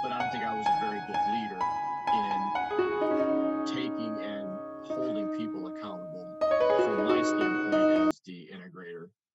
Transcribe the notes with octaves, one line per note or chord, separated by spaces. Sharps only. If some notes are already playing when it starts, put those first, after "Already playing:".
Already playing: G#5
F#5
G#5
G#5
B5
G#5
G#5
F#5
G#4
F#4
D#4
C#4
D#4
D#4
D#5
C#5
B4
G#4
F#4
D#4
F#4
F#4
D#4
D#4